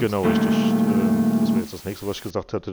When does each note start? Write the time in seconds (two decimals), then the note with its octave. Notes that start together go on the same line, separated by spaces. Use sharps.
0.24 A#2 D#3 G3 A3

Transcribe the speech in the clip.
Genau, richtig. Ähm, das war jetzt das nächste, was ich gesagt hatte.